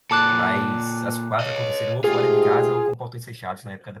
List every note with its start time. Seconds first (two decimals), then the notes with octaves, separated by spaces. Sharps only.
0.11 A#2 A4 A5 D6 F#6
1.40 C#5 D#5
2.04 G#2 A3 F4 G4 G#4